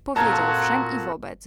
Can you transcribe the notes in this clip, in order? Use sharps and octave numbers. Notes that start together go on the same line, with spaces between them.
A#2 C4 F4 F#4 A4 A5 A#5 G#6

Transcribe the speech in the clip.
powiedział wszem i wobec,